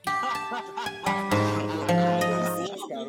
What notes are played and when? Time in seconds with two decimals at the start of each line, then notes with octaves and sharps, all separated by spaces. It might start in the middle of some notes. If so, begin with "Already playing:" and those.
0.07 G4
0.35 A5
0.86 G#5
1.06 G3
1.31 G#2
1.89 F3
2.21 D#5